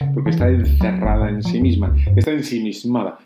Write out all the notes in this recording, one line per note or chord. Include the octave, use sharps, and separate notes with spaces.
C#3
E3
F2
C#2
F#3
F#1
A2
F3
F2
C#2
G2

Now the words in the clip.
Porque está encerrada en sí misma, está ensimismada.